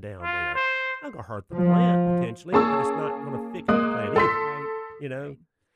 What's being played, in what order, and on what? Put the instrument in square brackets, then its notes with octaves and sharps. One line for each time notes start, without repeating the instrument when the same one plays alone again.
[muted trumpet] F4
C5
[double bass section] F3
[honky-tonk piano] A#3 C#4 G#4 A5 C#6 E6
G#3 A#3 D#6 F#6
A4 C6 B6